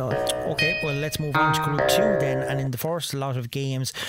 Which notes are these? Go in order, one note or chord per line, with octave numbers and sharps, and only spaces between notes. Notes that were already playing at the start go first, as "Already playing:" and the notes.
B1
D#5
D#3
C2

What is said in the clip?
all. Okay, well, let's move on to Group 2 then. And in the first lot of games,